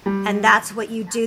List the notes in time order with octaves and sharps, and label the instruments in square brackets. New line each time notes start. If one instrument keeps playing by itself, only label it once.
[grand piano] G3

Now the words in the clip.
and that's what you do.